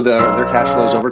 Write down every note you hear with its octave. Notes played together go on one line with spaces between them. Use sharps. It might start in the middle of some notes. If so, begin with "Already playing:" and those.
B1 C6 E6
C#3